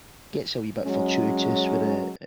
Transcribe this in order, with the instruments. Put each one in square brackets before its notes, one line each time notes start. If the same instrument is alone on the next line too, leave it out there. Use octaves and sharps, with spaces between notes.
[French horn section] F#3 G#3 C#4